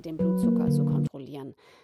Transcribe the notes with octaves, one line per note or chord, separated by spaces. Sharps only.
F#3 B4
A#3
D3
D3